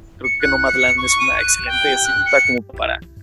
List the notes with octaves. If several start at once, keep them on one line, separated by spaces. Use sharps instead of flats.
C#7
F#6
C#7
C#6
D#7
F#6
G5
F#6
C#7